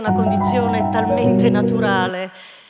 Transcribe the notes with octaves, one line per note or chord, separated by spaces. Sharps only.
G2 F#3 F#5 A#5
E5 G5
B5
F#5 A#5
F#5 A#5
E5 G5
F#5 A#5
A#4 C#5
B2 G3 A#4
B4
A#4
B4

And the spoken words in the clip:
una condizione talmente naturale.